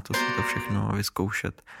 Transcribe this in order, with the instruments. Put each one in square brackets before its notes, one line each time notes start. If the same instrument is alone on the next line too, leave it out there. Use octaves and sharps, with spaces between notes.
[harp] G3 A#3 B3 [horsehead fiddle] F#4 D5 [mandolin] C5 [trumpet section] A#5